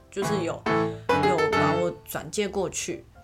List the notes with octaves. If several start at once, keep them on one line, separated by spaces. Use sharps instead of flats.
A2 E3
A2 E3 A4
F#2 D3 B4
G#4
A4
F#2 D3 A4